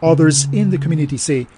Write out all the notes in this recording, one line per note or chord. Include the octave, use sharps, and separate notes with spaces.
C#3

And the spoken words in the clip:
Others in the community say